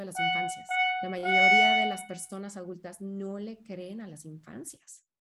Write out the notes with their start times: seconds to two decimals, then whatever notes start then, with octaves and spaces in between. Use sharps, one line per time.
0.16 F#5
0.70 F#5
1.25 F#5